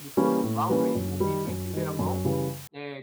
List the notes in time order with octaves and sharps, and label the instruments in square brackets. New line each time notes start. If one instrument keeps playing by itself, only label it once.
[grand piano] E3 G3 A#3 C#4
A2
E3 G3 A#3 C#4
F#2
D#3 G3
F#2
D#3 G3
F#2
C#3 E3 G3